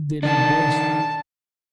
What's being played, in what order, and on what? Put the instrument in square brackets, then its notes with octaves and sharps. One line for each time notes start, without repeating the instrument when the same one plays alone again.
[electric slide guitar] D#3 D4 [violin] A5